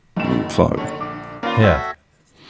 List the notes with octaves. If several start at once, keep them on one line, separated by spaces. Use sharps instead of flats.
F#1 G#2 D#3 E7
D3 C#5 A5 C#6
A#1 D6
D#3 A#3 B3 C#4 F4 D5 F5 A#5
F#4 A4 E5 G5 G#6 A#6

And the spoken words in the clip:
voll. Ja.